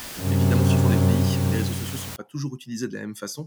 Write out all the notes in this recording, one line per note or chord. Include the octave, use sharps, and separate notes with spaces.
F#2 C3